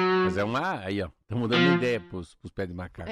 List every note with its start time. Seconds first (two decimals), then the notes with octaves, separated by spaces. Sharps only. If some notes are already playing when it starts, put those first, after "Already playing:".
Already playing: F#3
1.54 F3